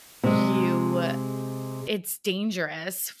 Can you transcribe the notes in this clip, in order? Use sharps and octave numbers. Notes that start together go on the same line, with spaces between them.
C3 G#3